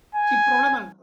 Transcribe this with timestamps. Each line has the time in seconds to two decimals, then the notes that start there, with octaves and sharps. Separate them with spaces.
0.15 G#5